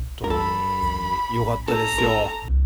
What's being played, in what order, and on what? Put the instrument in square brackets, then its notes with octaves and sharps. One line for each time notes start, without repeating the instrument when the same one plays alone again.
[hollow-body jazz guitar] A#4
[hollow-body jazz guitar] A4 [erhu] B5
[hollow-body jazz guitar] A4 [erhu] A#5
[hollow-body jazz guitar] A#4
A4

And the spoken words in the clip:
当に良かったですよ。